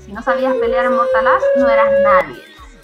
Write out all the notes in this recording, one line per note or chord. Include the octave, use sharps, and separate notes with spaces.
C5
C5
A#4
C5
C#5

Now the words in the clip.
Si no sabías pelear en Mortalaz, no eras nadie.